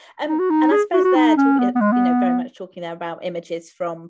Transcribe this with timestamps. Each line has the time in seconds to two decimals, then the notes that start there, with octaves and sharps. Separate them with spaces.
0.29 D#4
0.39 F#4
0.50 D#4
0.72 G#4
0.93 F#4
1.04 F#4
1.15 D#4
1.37 C#4
1.59 B3
1.75 B3
1.81 G#3
1.92 B3